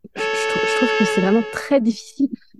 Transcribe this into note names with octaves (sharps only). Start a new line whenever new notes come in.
A4 C#5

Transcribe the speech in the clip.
je, trouve que c'est vraiment très difficile